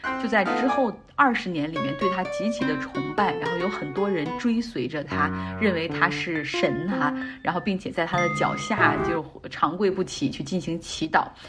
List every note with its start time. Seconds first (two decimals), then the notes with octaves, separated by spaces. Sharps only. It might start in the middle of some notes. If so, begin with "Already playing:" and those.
0.04 C4 G5 C6 F#6
0.46 A3 B3 D#4 F4
0.68 D5 G#5
1.76 C#5
2.01 C#5
2.25 D5
2.61 C4
2.95 F#4
3.18 A4
3.45 A#4
3.60 F#4
3.97 G#4
4.26 B3
5.11 F#2
5.89 D3
6.36 A6
6.54 F4
6.92 C4
7.21 A6
8.14 D3 G#3 D#6 C7
8.78 A#2 G#3 E4 F#4 G#5
8.96 A1 D2 G4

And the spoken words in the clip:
就在之后二十年里面，对他极其的崇拜，然后有很多人追随着他，认为他是神哈，然后并且在他的脚下就长跪不起去进行祈祷。